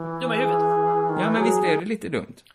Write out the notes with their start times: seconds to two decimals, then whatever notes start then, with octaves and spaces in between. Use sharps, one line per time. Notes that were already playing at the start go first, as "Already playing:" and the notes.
Already playing: E3
0.35 G#4
1.09 D#3
1.23 E3
1.37 F#3 G#4
1.63 D#4